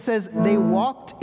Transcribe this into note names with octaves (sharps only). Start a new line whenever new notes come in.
A2 E3 A3